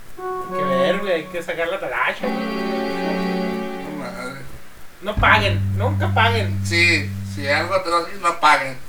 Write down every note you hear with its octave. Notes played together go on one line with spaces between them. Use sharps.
F#4
F#3 C#5
F#3 A3 C#4 G4
G2 C#4